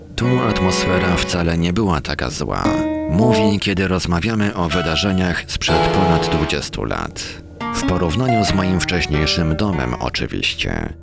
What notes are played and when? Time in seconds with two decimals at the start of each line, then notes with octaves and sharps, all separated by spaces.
0.18 F#3 G#3 C#4 F#4 G#4 B4
2.65 D#4
3.18 A3
4.71 E5 F#5
5.68 D3 E3 E4 F4 G#4
7.61 A#3
7.82 C#4
8.28 F5
8.47 D#3
8.92 F#4
9.13 G3
9.73 F#3